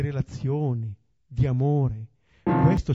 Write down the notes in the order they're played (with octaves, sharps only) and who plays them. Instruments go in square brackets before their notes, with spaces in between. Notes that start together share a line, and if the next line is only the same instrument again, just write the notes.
[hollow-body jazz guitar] C3 D#3 C#4 [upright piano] F3